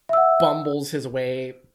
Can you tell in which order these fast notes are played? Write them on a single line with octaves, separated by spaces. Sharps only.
E5 E6 F#5